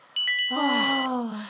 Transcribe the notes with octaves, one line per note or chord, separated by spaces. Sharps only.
F#7
B6
F#7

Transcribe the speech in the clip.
哦，